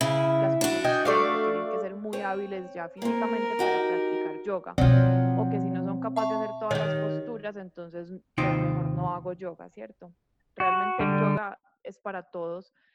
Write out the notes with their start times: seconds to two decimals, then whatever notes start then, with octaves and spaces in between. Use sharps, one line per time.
0.01 C#3 E4
0.61 D4 F#4
0.84 D#5 G5 G#5
1.05 A3 D5 F5
2.13 C4 C#5
3.02 A#3 C4 A#4
3.59 D#4 F#4 G4
4.78 B2 F3 F#3 C4 F4 D5
6.16 E5 A5 C#6
6.71 D#3 G4 C#5
8.38 D#2 C3 D#4 F4 C5 G5
10.60 F#4
10.99 D3 G3